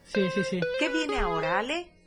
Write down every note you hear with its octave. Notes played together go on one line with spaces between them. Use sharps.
C5
B4
C5
B4
G#4
C5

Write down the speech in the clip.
Sí, sí, sí. ¿Qué viene ahora, Ale?